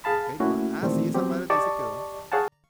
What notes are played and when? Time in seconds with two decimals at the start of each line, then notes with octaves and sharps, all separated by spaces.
0.04 G#4 F5 A5 B5
0.40 A3 A#3 C#4 E4 F#4
0.82 A#2 D#3 E3 G3 A3 C4
1.14 F#3 B3 C4 G4
1.50 G4 D5 D#5 A5 C#6
2.32 G#4 C#5 F5 F#5 G#5 A5